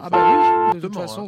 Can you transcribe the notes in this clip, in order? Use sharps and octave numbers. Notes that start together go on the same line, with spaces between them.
F4 A4 A5